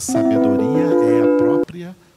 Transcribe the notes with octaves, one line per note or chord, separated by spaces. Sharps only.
C4
E4 E5
C4
B4
C4
A4
D4 B4
F4 B4
D4 B4
D4 B4
F4